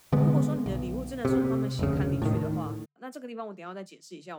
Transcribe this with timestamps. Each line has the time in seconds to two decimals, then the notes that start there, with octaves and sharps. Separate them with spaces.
0.12 D3 G#3 B3
0.66 B1
1.25 C3
1.79 F1 D2 C#3
2.22 A2 D#3